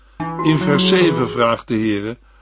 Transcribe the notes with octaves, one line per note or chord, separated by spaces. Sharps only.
E3 D4
F#4
E4
F#3
F#4
G#4
F#4
E3 G#4